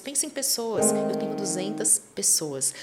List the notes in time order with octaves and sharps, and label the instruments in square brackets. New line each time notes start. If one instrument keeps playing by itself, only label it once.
[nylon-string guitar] D#3 G#3 A3 C4